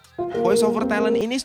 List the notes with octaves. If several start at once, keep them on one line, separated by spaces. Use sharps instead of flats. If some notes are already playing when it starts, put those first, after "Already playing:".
F4
A#3
A#3
A#3
C4
A#3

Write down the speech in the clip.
Voice over talent ini